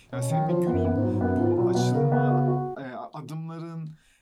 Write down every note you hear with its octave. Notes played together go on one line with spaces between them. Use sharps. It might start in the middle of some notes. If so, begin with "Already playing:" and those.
B2 C#4
D#3 C#4
F3 F4
B3
F#2
B3
G#2
F#3
G#2
F#2 B3
G#2 F4
A#2 F#3
B2 B3
C#3 A#4
B3
F#4
F#4